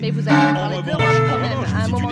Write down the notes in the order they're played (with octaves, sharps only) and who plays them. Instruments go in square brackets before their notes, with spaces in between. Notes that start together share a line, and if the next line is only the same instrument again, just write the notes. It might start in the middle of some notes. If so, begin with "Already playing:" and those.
Already playing: [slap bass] D3 F#3
[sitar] C#3 C#4
[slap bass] E3
[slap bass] B2 D3 [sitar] A3 A4
[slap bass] G2 B2
F#2 A2